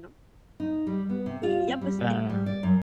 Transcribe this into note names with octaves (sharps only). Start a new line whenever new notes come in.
D#4
G3
B3
C3
F4
C4
G3
G4
G3
D5
F#2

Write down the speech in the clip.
¿no? Y ya pues...